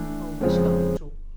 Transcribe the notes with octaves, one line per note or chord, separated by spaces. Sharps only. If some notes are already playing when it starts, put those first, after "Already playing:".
Already playing: E3 A3 D4
F2 C#3 F3 G#3 C4